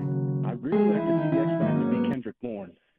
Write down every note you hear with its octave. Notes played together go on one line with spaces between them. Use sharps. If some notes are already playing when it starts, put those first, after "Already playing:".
Already playing: D#2 C#3 F#3
G#3 G#4
D#4
E3 E4
E4
D#3 D#4
E3 E4
E3 E4
G#2 D#3 F#3 A#3 D#4
C#4
B3